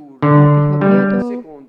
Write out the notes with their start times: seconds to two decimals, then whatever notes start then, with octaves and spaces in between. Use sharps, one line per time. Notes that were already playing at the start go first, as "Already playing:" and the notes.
0.22 D3
0.81 G3